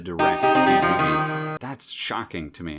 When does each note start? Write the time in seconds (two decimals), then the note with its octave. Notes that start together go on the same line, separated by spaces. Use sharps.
0.19 D#4 G4
0.43 D#4 G4
0.55 C4 D#4
0.67 G3
0.82 F3
0.99 D#3